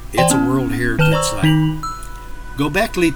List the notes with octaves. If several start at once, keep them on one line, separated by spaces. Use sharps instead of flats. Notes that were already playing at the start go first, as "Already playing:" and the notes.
E3 C5 D5 G5 C6
B3 C#4
D#3 B4 A5 F6 E7 G7
C5 D5 A#5 C#6 E6
D#3 D#4 B6 F7 F#7
E6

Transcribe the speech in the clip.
it's a World Heritage Site. Gobekli